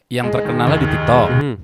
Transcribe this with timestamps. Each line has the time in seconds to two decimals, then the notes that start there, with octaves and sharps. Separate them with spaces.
0.23 G#3
0.45 D#3
0.67 D#2
0.90 D#4
1.12 G#3